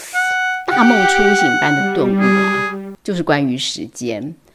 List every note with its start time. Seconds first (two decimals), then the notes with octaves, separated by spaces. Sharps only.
0.14 F#5
0.71 G4 F#5
1.78 G3
2.20 G#4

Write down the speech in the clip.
大梦初醒般的顿悟啊，就是关于时间，